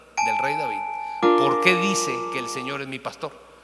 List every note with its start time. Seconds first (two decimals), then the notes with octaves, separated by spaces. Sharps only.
0.17 G#5 A5 D7
1.23 D4 F4 A#4 D6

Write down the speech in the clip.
del rey David, por qué dice que el Señor es mi pastor.